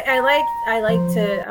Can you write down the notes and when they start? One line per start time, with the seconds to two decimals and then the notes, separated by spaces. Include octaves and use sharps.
0.10 A#5
0.88 F3 C5